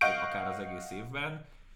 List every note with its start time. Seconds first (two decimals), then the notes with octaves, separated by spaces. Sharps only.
0.01 D#5 F5 F#5 C#6 G6 D7